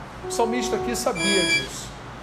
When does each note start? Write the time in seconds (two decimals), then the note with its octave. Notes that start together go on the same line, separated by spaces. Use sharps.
0.24 F#4
1.17 E4 G#6 D7